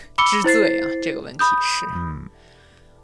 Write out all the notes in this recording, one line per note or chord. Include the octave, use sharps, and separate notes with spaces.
B5 D6 E6 C#7 G7
E4 C5 A6 C7
B5 D#6 G6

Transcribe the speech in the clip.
之最啊，这个问题是，嗯，